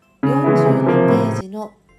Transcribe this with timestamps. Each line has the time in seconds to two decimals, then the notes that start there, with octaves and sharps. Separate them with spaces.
0.23 C#3
0.44 E3 G#3 B3 E4
0.66 C3
0.86 F3 A#3
1.09 A2